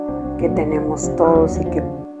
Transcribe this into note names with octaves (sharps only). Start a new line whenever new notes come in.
C2 C4
C2 C4
A#2 A#3
F#3
C2 G#3
C3 F3
C2
C3 F3
C3
F3
D#2 F#3
D#2 F#3
D#2 F3
C#3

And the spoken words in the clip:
que tenemos todos y que